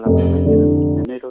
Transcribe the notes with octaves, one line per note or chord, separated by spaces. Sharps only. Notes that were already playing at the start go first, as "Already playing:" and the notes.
F1
D3 A3 D4